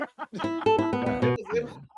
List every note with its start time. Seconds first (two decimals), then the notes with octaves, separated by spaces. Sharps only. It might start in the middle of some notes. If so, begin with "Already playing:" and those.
0.44 E4
0.66 A4
0.78 E4
0.93 B3
1.06 B3
1.22 B2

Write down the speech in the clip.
It was,